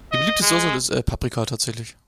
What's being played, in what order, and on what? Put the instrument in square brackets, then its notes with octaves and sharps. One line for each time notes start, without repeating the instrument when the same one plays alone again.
[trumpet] D#5
G#3